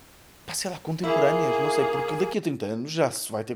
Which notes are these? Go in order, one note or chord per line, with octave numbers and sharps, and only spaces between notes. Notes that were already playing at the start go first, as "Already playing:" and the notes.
A#3 E4 G#4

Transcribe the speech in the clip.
pá, sei lá, contemporâneas, não sei, porque daqui a 30 anos já se vai ter